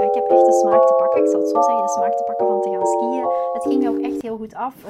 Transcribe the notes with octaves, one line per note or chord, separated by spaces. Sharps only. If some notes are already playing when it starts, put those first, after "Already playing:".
Already playing: G#4 B4 D5 G5
F4 A4 C5 D#5 G5
C5 E5 G#5 C#6
D#4 G#4 B4 D5
C#5 F5 A5 D6
A#4 C#5 F5
F#4 A#4 D5 G5 A#5
F4 A4 D5 G5 A#5
C5 F5 G#5 C#6
D4 G4 A#4